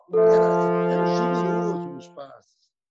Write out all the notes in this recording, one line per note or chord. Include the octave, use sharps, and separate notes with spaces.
F3 A4 E5